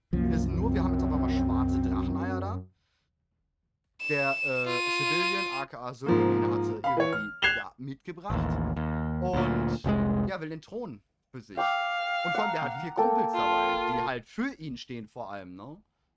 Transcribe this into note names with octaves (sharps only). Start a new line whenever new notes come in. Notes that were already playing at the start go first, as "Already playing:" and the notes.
C2 F#2 F3 A#3
C4
E7
F4 D#7
G#2 F3 A#3
F5 B5
E3 C#5
F6
F#6 G#6 C7 E7 F7 G7
A1 D#2
D#2
D2 A#2
F1 C2 A2 G#3
F5 G5 D6 E6
F#5 A#5
A#3 A4 G5
F4